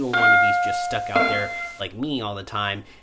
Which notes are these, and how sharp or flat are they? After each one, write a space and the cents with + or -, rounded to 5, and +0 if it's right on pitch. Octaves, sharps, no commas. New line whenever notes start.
F5 +25
F5 -15